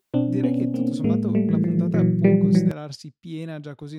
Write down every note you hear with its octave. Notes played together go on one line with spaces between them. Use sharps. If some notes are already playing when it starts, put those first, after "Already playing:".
B2 C4 D4
B3 C#4
A#3 C4
A2 G#3 A#3
G3 A3
E3
F3
A#2 E3 F#3
F3 G3
E3 F#3